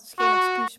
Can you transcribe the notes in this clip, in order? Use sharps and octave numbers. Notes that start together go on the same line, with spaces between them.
F#4